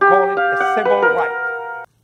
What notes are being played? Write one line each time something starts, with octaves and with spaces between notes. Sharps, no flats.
G4
F5
F#5
B4
A#4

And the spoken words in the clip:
call it a civil right.